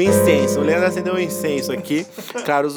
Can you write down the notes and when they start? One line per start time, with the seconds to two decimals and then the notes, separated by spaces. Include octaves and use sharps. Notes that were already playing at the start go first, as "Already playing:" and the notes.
0.05 G2 F3 G#3